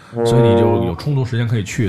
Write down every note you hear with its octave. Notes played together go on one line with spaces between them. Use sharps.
A#2